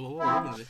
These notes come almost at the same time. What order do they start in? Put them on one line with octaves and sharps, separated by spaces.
E4 C4 F3